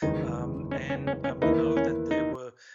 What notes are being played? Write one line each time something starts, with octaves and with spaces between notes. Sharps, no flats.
F#1 E2 D#3 G#3 D#4
C#4
C#4
C#4
C#4
E2 D#3 A#3 D#4 E4 B4
C#4
D#4